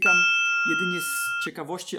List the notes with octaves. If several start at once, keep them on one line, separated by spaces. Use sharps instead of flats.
F6 E7